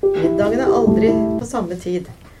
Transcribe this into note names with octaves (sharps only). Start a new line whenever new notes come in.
G4
E4
E4
G4
A3
E4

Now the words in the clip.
Middagen er aldri på samme tid.